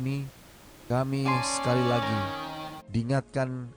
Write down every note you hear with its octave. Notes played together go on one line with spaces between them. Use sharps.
C#4 D5 G#5 A5 C6
D#3 A#4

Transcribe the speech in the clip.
ini, kami sekali lagi diingatkan